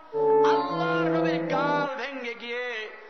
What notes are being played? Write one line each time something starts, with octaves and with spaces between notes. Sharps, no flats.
D2 D3 C#4 A4
E3 F3
D#3 E3 G3 B3 C4 D4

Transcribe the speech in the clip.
আল্লাহর নবীর গাল ভেঙ্গে গিয়ে